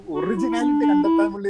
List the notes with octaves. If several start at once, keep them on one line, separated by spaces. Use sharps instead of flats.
F#4
E4
D4
D4
E4